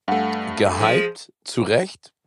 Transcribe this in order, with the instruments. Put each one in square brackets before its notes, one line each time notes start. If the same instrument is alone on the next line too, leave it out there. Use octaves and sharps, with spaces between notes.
[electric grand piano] G2 A3 [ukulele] F5 F#5 G#5
[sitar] F3 G#3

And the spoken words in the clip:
gehypt, zu Recht.